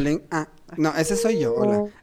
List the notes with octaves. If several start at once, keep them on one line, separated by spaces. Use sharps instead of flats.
A#4
G#3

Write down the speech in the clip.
link- Ah, no, ese soy yo. Hola.